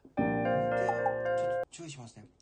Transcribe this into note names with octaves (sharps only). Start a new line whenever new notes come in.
C2 A#2 F3 A#3 D4 D5 G5
C5 F5
A#4 D5
D5
C5
C5 F5